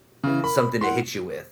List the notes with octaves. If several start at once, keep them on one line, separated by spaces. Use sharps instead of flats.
C#3 E3 C#4
A#4 B5
E4 A#4 F#5 C6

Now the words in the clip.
something to hit you with.